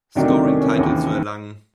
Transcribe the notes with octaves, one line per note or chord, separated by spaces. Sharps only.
C2 C3 D#3 F#3 A3 D4
C#4
C#4
D#2 C#3 E3